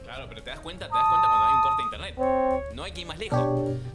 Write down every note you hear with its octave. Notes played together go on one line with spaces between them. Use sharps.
A5 D#6
C4 C#5
B2 D4 G4 C#5